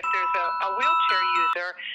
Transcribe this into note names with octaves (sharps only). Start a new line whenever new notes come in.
B5 E6 E7
B5
F#6
B5
B5 E6 E7
B5
F#6 F#7
B5
E6 E7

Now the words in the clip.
If there's a, a wheelchair user,